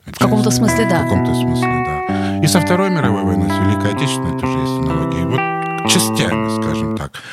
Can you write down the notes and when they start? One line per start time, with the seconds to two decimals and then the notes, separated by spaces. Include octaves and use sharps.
0.21 B2
0.68 E4
1.15 B2
1.63 F#4
2.09 G2
2.56 D4
3.03 G2
3.50 E4
3.97 C3
4.43 C3
4.90 E3
5.38 G4
5.85 A2
6.32 A2